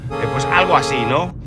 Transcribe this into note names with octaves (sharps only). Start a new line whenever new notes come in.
A#3 C#4 G#4 A4 D#6